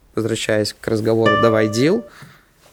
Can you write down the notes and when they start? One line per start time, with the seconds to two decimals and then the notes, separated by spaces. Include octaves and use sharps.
1.26 D5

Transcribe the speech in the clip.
возвращаясь к разговору «давай дил», э,